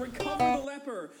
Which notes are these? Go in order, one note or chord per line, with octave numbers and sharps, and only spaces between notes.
G4
B3